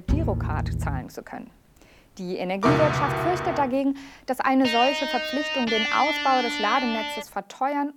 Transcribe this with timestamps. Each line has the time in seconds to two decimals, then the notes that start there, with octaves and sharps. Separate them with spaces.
0.08 A1 D#2
2.63 F1 C#2 B2 E4 A#4 D6
4.65 D#4
5.68 D4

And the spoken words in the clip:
Girocard zahlen zu können. Die Energiewirtschaft fürchtet dagegen, dass eine solche Verpflichtung den Ausbau des Ladenetzes verteuern